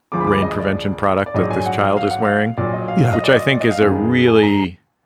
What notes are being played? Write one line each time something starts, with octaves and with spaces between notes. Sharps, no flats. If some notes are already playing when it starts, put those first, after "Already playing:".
D2 D3 F3 G#3 D6
B5
D6
D#5
D5
D5
A#1 G#2 F#3 D4 D#5
G#5
F#5
F5
F5
F#5
F5
A#1 A#2 F#3 D5
D#5
F5
F5
D#5
D5
D#5
D5
D#5
F5
F#2 D#3 G#3 B3
G#5
A#5